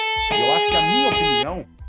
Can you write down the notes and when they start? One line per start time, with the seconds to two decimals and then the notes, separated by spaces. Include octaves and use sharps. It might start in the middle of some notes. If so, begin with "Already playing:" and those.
Already playing: A4
0.32 G#4
0.72 G#4
1.13 G#4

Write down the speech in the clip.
E eu acho que a minha opinião,